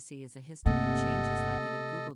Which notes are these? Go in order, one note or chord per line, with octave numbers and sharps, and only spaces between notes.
G1 G2 C3 A3 A#3 A4 D#5 F#5